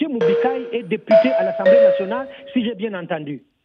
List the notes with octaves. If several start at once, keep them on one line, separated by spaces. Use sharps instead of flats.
A#4
E5
C#5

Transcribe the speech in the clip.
Moubikai est député à l'Assemblée nationale, si j'ai bien entendu.